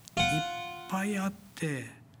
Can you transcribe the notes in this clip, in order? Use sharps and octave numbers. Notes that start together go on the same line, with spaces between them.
F4 F#5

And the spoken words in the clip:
いっぱいあって